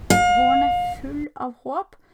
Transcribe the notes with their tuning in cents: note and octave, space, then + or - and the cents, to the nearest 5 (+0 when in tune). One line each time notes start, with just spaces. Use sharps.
F5 +35